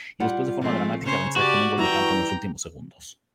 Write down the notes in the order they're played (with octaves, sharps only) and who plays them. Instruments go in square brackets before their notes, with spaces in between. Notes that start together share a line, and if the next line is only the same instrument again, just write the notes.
[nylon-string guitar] G3 F4 F#5
[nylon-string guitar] F3 G#3 [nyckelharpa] A3 C4
[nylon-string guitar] C#3 [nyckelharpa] C5 C#5
[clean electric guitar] F#4 [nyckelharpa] G4 D5
[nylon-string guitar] E3 G3 E4 [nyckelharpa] G5 A#5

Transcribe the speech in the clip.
y después de forma dramática vencer con un gol de campo en los últimos segundos.